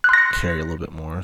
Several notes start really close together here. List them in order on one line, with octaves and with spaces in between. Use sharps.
F#6 C6 A#6 C#7